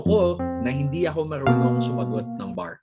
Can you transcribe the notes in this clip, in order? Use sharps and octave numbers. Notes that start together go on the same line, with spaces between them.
F2
C4
B2 A#3 F5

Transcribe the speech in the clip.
ko na hindi ako marunong sumagot ng bar